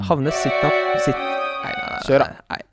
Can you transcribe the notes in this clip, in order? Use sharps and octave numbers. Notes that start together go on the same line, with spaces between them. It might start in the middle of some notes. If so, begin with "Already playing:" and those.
F#4 C#5 D5 E5 F#5 G5
C#4 G5 D#6
F#5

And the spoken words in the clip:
Havne sit-up sit Nei, nei, nei. Kjør, da.